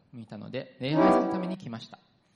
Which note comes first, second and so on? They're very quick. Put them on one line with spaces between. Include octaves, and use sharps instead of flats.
D#4 C#4 E4 G4 B3